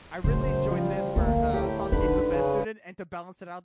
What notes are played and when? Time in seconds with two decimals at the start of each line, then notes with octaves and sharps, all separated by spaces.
0.24 F#2 C#3 A3 C5
0.71 F3 G3
1.16 D2 A3 A#3
1.53 A2 G4
1.92 D3 D4 D#4 B4
2.32 C#3